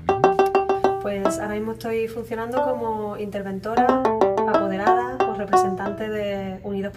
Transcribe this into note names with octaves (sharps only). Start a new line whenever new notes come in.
G4
G4
G4
G4
G4
G4
E4
D4
B3
C4
A3
G3
A3
E4
F#4
G4
F#4
E4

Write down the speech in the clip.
mismo? Pues ahora mismo estoy funcionando como interventora, apoderada o representante de Unidos